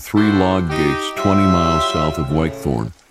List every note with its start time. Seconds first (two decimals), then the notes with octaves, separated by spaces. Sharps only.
0.16 D4 E4 F#4 G4 A4 C5
0.70 D#4 G4
1.17 F#3 G3 F4 E5
2.28 A2 C#3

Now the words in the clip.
three log gates 20 miles south of Whitethorn,